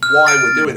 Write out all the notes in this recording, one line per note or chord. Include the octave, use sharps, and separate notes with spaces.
F6
A6 D7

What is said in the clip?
why we're doing